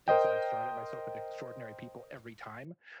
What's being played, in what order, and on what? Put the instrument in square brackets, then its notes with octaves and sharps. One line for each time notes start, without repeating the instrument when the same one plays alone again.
[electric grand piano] A#4 C5 D#5 G5